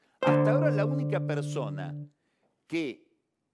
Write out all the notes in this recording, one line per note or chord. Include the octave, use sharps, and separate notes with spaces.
D3 C5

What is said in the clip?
Hasta ahora la única persona que